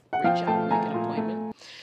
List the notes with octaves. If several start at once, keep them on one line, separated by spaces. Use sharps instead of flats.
F#5
F3 F5 G5
A3 G5 A5
A3 G#5 A#5
A#2
A3